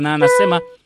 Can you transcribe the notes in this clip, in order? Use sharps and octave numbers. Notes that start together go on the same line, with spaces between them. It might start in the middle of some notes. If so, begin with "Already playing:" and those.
B4